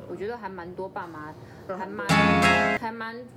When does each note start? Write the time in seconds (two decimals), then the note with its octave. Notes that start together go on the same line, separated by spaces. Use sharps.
2.09 F2 G#3 C#4 C#5 D#5 A5
2.42 C5 E5 F5 G#5 A#5